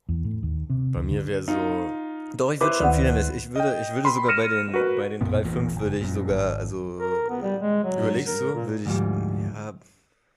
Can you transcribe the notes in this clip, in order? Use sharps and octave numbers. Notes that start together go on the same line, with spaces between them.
E2
A2
D#2
C3
D2
D3
D#4 F4
E4 B4 C5 D6
D2 D#3 F#5
D#5 G5
B5 C6
F6 A#6 C#7 D#7 E7
F#4 A#4 B4
B1 F#2 A#2 B3
A1 E2 A#2
F#1
F#2 A#2
G#1
A#4
B3
G3
G#3
F#3
A#4
A#2
D2 G#2 F3 G3